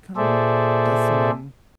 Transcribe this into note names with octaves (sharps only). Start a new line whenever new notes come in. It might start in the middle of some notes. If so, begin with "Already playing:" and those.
A#2 G#4 A4 C5 D5 E5